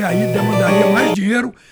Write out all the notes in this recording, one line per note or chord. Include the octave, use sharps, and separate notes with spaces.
B2
A#1 E3 A5
D5
G3 G#3 D4 C#5 D#5
D#4 G#4 A4 F5 A5